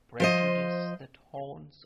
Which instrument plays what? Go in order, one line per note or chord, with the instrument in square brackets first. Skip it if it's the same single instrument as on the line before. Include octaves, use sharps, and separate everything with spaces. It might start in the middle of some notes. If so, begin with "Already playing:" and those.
[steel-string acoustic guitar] F3 C5 D#5